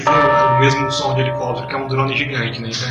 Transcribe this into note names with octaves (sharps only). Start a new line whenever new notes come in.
D5 A#5 D6 E6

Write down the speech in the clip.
vê o, mesmo som de helicóptero, que é um drone gigante, né? Então